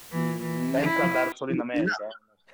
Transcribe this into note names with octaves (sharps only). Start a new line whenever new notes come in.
E3
E3
E4